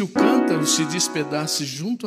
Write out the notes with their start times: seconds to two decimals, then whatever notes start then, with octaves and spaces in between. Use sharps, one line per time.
0.16 B3 C#4 D#4 E4 F#4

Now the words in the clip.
o cântaro se despedace junto